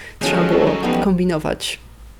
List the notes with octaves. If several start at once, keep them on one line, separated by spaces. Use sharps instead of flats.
F3 G#3 C#4 F#4 A4
F#3
F#3
F3 G3 B3 D#4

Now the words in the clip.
trzeba było kombinować,